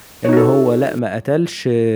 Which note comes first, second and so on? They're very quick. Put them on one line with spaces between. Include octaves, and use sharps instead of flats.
C#5 D#4 F#4 A4